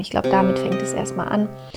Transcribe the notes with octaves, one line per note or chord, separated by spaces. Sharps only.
C3
D#5